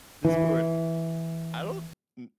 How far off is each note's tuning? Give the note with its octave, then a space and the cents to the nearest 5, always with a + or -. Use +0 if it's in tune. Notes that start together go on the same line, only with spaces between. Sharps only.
E3 -5